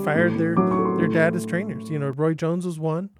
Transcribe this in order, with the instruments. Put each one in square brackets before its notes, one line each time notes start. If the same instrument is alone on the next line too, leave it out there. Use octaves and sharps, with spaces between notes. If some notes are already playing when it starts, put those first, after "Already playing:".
Already playing: [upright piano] G3 D6
A2
A2
F#3 D6
C#6
A3
C6
A2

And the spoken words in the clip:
fired their their dad as trainers. You know, Roy Jones was one.